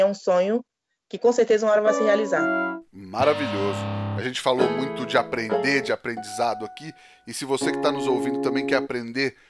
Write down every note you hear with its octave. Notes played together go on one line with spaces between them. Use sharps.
C#4 B4 D5
F#3 C#4 E4 F5
G#2 D5 A#5
E3 A3 E4 G#4 A4
F#3 A3 G#4 A4 F5
F#5
C#3 F4